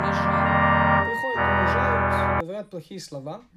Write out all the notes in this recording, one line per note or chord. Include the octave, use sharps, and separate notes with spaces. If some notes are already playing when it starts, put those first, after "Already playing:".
Already playing: F2 C3 D#3 G3 A#3
A#5
E2 B2 G3 B3